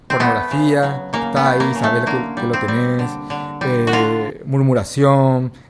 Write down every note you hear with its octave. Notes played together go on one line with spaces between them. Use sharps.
C4
A3 B3
C#3
F#3
C#3 A#3
B3
A3
A#3
C#3
A3
D3 A#3
G3
C4
G3
D3
D3
G3
F#4
D3 F4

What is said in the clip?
Pornografía, está ahí, sabes que, lo tenés. Eh, murmuración,